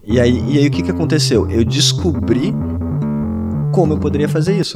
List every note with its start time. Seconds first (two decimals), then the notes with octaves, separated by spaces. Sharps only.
0.10 F2 A3
0.41 C3
0.73 F2 C4
1.03 C3
1.34 F2 D4
1.67 C3
1.98 F2 D4
2.06 C4
2.14 B3
2.22 C4
2.28 D3
2.52 A3
2.60 F2 B3
2.81 B3
2.91 D3
3.02 A3
3.23 F2
3.54 D3
3.84 F2 G3
4.17 D3
4.47 E3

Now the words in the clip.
E aí, e aí o que, que aconteceu? Eu descobri como eu poderia fazer isso.